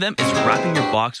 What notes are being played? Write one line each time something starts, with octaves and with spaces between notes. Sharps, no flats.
C3 G#3 C#4 F#4
A#3 C4 E4 G#4 C5 D#5
B4 C5
D4 F#4 G4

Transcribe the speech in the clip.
them is wrapping your box